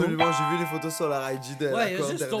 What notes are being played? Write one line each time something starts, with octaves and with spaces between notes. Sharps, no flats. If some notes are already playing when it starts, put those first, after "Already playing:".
E5 G5 A5 C6 E6